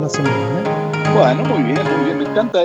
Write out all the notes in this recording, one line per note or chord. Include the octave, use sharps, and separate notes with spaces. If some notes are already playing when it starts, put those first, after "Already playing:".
Already playing: A#2 F3 G#3 A#4
G#4
C#3 F3 A#3 A#4
D#3 G#3
A#4
D#3 G#3 G#4
D#3 A#3
G#4
C#3 A#3 F4
C#3 G#3